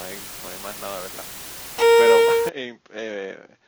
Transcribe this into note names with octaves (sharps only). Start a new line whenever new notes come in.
A#4